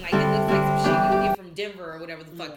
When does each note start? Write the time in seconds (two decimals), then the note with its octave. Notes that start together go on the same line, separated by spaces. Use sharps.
0.12 D3 G3 C4 E4 A4
0.48 D3 G3 C4 E4
0.84 E3 B3 D4 G4
1.12 G4